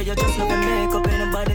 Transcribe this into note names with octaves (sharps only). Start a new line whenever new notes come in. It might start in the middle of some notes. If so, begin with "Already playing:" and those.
C5
A#4
G#4
F4
F4